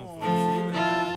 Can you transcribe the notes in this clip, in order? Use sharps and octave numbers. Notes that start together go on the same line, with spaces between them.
F3 A3 A5
E4 F4 A5